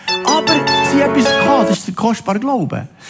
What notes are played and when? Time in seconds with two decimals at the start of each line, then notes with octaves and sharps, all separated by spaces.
0.08 F#3 A5
0.27 A3 B5
0.47 C#3 A5
0.67 F#2 A5
0.87 F#3
1.05 A3
1.25 C#4 G#5
1.45 E4